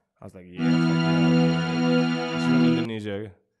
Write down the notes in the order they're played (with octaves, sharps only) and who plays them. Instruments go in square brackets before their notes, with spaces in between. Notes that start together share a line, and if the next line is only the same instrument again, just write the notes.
[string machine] E3 B3 F6